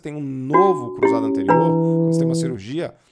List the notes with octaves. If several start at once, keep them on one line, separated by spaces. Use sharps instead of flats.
D4 F#4
C#4 E4 G4
E3 D4 B4 A#5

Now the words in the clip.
tem um novo cruzado anterior, quando você tem uma cirurgia,